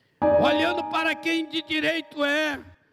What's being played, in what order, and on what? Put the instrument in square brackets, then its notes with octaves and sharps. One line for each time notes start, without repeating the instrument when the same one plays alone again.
[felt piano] D#4 D5 G#5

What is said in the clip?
olhando para quem de direito é